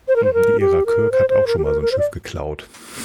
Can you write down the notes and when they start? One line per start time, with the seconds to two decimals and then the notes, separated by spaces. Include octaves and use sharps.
0.08 C5
0.16 A#4
0.24 C5
0.34 A#4
0.60 G4
0.86 A#4
1.12 C5
1.29 C5
1.47 A#4
1.58 G4
1.64 A#4
1.82 A#4
1.91 C5
1.98 D5